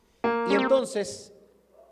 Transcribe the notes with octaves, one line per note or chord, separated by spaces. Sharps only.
A#3
C#4
C4